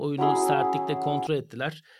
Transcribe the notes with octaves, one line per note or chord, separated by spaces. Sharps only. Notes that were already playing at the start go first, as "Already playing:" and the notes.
F#3 C#4 E4 G#4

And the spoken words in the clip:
Oyunu sertlikle kontrol ettiler.